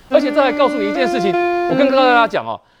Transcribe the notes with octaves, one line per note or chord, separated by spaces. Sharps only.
C4
D4
F4
F4
C4
D4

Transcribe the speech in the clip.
而且这还告诉你一件事情，我跟大家讲哦。